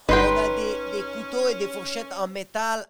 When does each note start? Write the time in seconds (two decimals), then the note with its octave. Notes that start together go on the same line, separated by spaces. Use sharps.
0.09 G1 C#4 D#4 B4 G5 C6